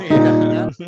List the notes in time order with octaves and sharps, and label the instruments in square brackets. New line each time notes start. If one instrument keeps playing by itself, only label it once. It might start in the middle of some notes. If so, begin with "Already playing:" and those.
[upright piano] A#2 G3 D#4